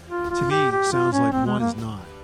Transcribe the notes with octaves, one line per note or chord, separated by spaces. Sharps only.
F4
F4
G4
G4
F4
C#4
C4
G#3
A#3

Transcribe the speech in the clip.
to me sounds like one is not,